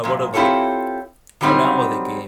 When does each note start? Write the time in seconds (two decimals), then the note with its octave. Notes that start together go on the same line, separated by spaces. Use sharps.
0.04 F#2 A#2
0.33 C4 E4 F4 G4 A4 C#5
1.41 D3 F#3 G3 C4 D#4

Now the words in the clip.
acuerdo que hablábamos de que,